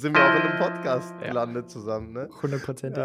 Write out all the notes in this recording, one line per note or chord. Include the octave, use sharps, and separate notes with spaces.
F3 E4 D#5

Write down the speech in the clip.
sind wir auch in einem Podcast ja. gelandet zusammen. Ne? Hundertprozentig.